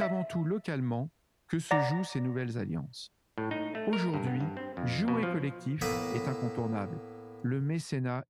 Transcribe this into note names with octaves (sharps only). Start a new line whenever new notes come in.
E5
D5 F#5 A#5 D6 A#6
A2
D#4
A3
A#4
G2
B3
G2
C4
F2
B2
F3
A2 A#3 B3 A4 E5 B5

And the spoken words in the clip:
avant tout localement que se jouent ces nouvelles alliances. Aujourd'hui, jouer collectif est incontournable. Le mécénat